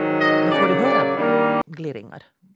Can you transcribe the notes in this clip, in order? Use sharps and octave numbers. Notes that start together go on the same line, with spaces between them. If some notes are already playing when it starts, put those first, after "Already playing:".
Already playing: G#2 D#3 F#3
D#5
F#2 C#3 F#3 D5
D5
G2 D#3 G3 A#3